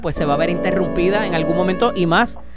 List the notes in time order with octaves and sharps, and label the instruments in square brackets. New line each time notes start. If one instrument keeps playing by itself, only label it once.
[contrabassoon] F#1 [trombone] E3 [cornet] C#5 [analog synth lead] D5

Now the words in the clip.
Pues se va a ver interrumpida en algún momento y más